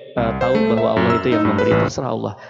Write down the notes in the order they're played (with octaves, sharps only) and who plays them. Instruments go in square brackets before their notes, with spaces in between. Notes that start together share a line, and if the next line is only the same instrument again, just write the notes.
[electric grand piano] C2
C5
A3
E5
F#2
E6
D#4
G2
B4
A1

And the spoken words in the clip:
uh, tahu bahwa Allah itu yang memberi terserah Allah.